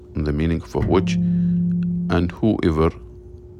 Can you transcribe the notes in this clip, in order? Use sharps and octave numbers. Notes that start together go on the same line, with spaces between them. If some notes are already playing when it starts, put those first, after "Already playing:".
G#2 F3